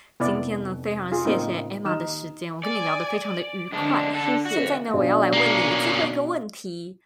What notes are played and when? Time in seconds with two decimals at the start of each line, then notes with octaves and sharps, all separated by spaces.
0.20 F1 B3 E4 D5
1.12 F4 G#4
1.25 A2 C#3 A#3 C4 D#4
1.85 D#2 D#4 F6 E7
2.64 D5 G#5
3.72 F2 D3 G#3 D4
4.14 D4 A4
4.45 F#4
4.94 B1 D4
5.33 A#3 C#4